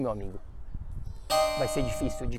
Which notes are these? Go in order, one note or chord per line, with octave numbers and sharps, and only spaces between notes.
D4 D#5 G5 C6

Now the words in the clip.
meu amigo, vai ser difícil de